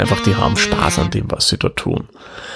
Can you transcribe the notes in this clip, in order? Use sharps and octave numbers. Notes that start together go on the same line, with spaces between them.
A#3
G#3
F3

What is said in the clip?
einfach, die haben Spaß an dem, was sie da tun.